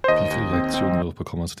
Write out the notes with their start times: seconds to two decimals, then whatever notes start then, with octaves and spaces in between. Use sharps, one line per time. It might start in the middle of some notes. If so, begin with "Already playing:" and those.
0.04 C5
0.08 D#2 D#5
0.31 D#2
0.53 C4
0.74 C4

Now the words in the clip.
wie viele Reaktionen du darauf bekommen hast?